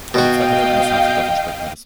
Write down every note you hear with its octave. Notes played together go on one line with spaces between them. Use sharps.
B2 F#4 D#5 F5 G5